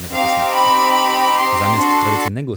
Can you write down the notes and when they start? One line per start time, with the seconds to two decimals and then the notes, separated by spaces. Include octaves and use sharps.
0.11 C4 D#4 G4 F5
0.53 B5
1.37 C6
1.78 D4 F#4 A4